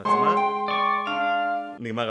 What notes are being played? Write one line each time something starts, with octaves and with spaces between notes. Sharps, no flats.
G#3 C5 C#5 F#5 C6
G5
D5 C#6
D4 F5